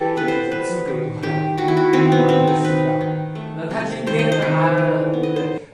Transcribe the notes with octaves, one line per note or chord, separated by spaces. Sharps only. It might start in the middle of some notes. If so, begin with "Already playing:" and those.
Already playing: E3 G4 A4
B3 B4
C5
G3 B4
D#3
D#3 G4
D#3 F#4
E4
F#4
D#3 C4
B3
D#3 C4
D#4
D#3 B4
D#3
A3
C3
D#3 C5
D#5
C5
D#3
E3
B3
D#5
C5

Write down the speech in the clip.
这个这个这个资格多老啊，你就知道。那他今天呢啊，对不对？